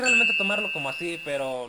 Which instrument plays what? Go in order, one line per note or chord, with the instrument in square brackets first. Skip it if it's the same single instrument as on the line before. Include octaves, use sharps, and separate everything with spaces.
[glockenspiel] G6 E7 F7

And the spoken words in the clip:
realmente tomarlo como así, pero